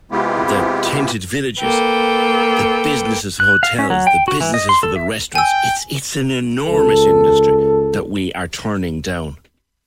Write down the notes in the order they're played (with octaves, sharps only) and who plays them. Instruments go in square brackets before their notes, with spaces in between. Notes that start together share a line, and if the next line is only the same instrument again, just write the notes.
[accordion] C3 G#3 B3 E4 F4 G4
[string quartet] A#3 A4 B4 G5
[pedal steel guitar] F#6
F5
C#4
F#3
G5
F#4
E3
D#5
C6
A4
E5
[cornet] G5 [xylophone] G#5 E6
[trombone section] C#2 A4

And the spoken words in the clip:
the tented villages, the businesses, hotels, the businesses for the restaurants. It's it's an enormous industry that we are turning down.